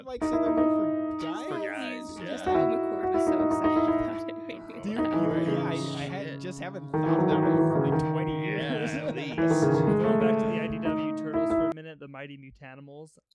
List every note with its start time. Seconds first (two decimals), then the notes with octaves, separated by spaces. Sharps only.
0.22 D#4
0.33 E4
0.46 D#4
0.57 D#4
2.46 F#4
2.54 E4
3.03 F#4
3.14 E4
3.27 D#4
3.40 D#4
3.51 D#4
3.64 D#4
3.76 E4
3.88 E4
4.98 D#4
5.14 E3
5.31 E3
5.47 C#3
6.94 D#3
7.06 E3
7.18 F#3
7.31 D#3
7.43 E3
7.54 E3
7.59 D#3
7.75 C#3
7.92 D#3
9.38 E3
9.51 D#3
9.62 C#3
9.74 D#3
9.87 G#3
10.04 A3
10.20 A3
10.85 D#4
11.34 E4
11.50 E4